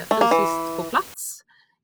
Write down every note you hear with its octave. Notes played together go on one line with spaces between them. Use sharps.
A3
A#3
E3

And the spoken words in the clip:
fysiskt på plats